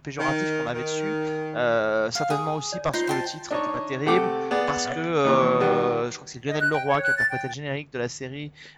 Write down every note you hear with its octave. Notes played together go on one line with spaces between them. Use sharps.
D#3
D#3
F5
G#4 D#6
C#5 D5
D#4 F4 C5 C6
C5 G5 A5
D4 D#4 C#5
C3 A3 A4 F#5 G5 D6
B3 G#4 D5
D#2 E3 C#5
D#3 G3 F#4 B4
D#5
F#6
G5
C#5
F#6
A6
G5